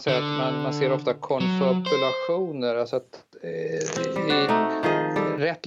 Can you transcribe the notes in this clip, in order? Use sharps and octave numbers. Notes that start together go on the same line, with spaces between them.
D3
F#3
C5
C4
G3
F#4 D5
A3 D#4
D#3 F3 G#4 D#5
G3 A4